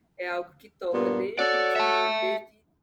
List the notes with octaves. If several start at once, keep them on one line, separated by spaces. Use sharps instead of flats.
G2 A#2 B3
F#4 A4 C#5 D5
E5 A5